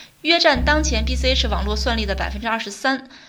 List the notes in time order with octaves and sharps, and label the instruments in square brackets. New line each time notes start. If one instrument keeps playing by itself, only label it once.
[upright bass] C2 E3